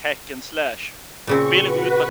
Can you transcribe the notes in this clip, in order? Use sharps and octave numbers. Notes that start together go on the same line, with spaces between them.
A#2 C#3 C4 C#6
F#4 B4